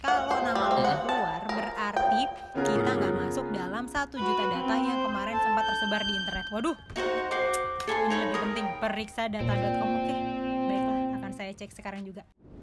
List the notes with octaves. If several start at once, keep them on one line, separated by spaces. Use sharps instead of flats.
F#5
C5
G3
C4
F#5
A5
A#4
G5
C#3 B3 C#4 F4 G#4 A#4
F#4 B4
C4
C5
A4 A5
G6
G6
D#4 F#4 C5 F#5
F#4 C5 D6
A4 G#5 B5 C6
D#4 C#5 B5
A#4 D#6
G5
A#2 C4